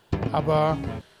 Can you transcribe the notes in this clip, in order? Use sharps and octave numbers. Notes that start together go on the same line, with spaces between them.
D2 G2 E3 G3
G#2 C4 C#4
D#2 A#2 D#3 E3
A2 D#3
C2 D#3 F3 C#4
E2 A2 C3